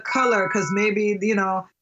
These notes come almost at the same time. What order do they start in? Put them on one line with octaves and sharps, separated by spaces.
C#7 B5 E6 F#6